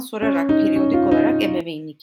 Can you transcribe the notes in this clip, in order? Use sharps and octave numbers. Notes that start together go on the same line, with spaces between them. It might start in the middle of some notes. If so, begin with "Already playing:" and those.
C#4
D#4
C#4
F4
D#4